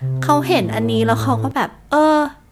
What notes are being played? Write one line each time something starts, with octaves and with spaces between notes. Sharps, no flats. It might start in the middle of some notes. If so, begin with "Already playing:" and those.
Already playing: C3
A2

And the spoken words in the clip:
เขาเห็นอันนี้แล้วเขาก็แบบ เออ